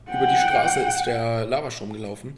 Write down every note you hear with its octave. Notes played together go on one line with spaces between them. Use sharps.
F#5 G5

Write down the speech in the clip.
Über die Straße ist der Lavastrom gelaufen.